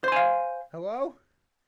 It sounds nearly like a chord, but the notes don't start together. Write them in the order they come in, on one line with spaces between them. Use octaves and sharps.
C5 C6 G#5 F5